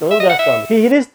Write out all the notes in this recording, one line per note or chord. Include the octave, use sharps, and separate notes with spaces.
E5
D#5
F#5
E5